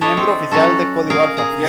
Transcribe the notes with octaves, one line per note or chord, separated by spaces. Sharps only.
D4 E4 A4 C#5 D#5
C4
F#3 C#4 F#4 A4
G#4 A#4 F5
G#4 A#5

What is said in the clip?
miembro oficial de Código Alfa. ya